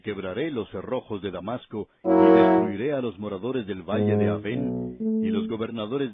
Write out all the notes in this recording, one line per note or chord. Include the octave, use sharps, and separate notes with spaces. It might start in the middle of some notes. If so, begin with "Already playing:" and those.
F#2 F#3 A#3 E4
G#2
B1
A3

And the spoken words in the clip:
quebraré los cerrojos de Damasco, y destruiré a los moradores del valle de Avén, y los gobernadores